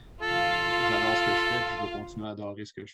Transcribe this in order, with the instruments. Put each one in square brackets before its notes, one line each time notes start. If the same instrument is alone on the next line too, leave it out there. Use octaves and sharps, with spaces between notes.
[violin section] F4 F5 [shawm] A4